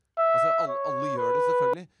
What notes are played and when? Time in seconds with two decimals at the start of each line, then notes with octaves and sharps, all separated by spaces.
0.19 E5
0.68 C#5
1.18 B4